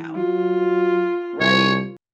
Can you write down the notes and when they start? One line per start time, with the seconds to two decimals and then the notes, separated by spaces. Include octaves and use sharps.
0.16 F#3 F4
1.40 C2 C#5